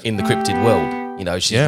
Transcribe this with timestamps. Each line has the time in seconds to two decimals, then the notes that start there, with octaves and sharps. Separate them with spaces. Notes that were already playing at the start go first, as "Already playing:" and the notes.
0.18 A3 G4
0.50 B3